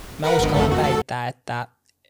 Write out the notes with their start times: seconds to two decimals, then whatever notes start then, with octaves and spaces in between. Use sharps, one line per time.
0.24 A#4 B4 F#5
0.39 G#1 D#3
0.54 F2 A3 A4
0.71 F#4
0.84 A4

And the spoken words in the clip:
Mä uskallan väittää, että,